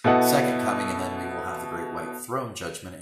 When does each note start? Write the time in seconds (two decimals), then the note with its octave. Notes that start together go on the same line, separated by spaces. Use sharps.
0.04 B2 B3 E4 A4 D#5 F#5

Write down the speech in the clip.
second coming, and then we will have the great white throne judgment